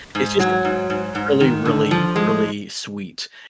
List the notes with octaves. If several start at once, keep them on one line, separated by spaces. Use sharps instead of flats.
G#2
F#3
G#2
G#2
G#2
D#3
D3
F3
G#3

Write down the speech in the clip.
it's just really, really, really sweet,